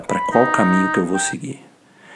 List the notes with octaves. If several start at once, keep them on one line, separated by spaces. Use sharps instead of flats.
B5
D#4
G5